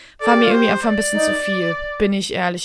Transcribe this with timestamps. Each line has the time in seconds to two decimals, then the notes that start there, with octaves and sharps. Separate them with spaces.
0.20 A4 D5
0.32 G4
0.43 F4
0.51 G4 C5
0.83 D5
1.13 D#4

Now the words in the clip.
War mir irgendwie einfach ein bisschen zu viel, bin ich ehrlich.